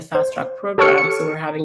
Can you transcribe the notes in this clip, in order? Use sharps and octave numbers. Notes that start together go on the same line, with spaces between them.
C5
G4 A4 C#5 C#6 F6 C#7
C#7